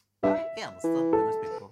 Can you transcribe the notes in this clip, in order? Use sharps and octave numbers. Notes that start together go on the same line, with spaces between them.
G2 E5
E3
A4